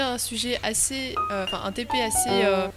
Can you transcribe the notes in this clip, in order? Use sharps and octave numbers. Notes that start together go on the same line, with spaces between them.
D#6
F7
A5
F#5
G3